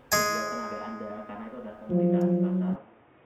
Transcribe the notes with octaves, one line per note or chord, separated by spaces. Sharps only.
G#3 G#5
F3 F#3